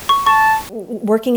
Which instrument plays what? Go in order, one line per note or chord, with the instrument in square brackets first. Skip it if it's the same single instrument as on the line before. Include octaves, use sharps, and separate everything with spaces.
[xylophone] C#6
[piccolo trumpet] A5 [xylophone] C#6